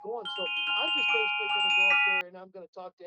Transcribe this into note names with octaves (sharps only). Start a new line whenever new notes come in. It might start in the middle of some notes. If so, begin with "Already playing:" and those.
Already playing: G#5
G#5 C6 F6 G7
F7
D#7
G7
G#5 C6 F6 F7
G7
F7
D#7
G#5 D6 F6 D7
G#5 D6 F6 F7
F7
D#7
D#7
G#5 D6 F6 B6